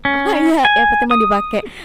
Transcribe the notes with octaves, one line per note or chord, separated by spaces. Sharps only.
C#4
G#5
D#6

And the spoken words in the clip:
Oh iya, ya penting mau dipakai.